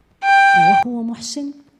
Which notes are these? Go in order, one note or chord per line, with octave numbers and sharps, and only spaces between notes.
G5